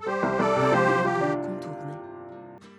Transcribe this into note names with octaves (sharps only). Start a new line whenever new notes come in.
A4
G3 G4 C5
C2
C2 A4 D5
C3
F3 G4 C5
F3
F4 G4
D4